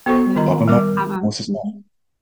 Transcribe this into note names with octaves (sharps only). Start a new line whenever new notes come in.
B3 F#4 A4 C5 C#6
D#3 F4 D#5 A#5
G3 A#4 D6